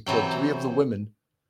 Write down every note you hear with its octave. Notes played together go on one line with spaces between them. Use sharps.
C3 E3 F#3 G5